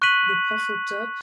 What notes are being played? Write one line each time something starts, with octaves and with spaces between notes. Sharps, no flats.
C#6 F#6 B6 D#7 F#7